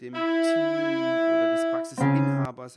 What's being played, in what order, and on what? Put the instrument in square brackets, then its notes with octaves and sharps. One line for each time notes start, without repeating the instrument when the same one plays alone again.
[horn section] E4
[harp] C#3 C4